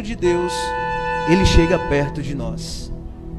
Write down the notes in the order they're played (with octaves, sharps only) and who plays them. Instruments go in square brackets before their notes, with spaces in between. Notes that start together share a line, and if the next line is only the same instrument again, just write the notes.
[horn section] B4 A5